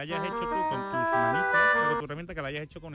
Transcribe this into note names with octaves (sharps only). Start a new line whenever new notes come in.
G3
A#3
D#4
G3
E4
G4
B4
D5
A#3